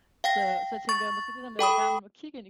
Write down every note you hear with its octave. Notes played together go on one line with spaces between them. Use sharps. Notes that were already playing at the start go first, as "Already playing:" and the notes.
F5 G5 A#6
C#6 A6
A4 G5 B5 D#6